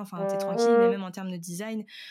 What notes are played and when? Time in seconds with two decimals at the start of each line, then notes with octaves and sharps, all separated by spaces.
0.18 G3
0.55 A#3